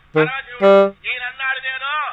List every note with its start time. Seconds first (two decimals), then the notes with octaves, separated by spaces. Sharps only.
0.16 D#3
0.62 G3